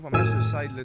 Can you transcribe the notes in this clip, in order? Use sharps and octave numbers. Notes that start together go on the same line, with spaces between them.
G#1 F#2 A2 G#5 E6 D#7